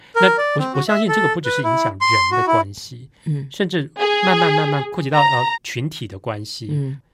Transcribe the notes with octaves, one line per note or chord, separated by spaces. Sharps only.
A#4
D5
C4
F#4
E5
A4
B4
E4
C6
F#4
E4
G#4
A#5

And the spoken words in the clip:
那我我相信这个不只是影响人的关系，嗯。甚至慢慢慢慢扩及到呃群体的关系，嗯。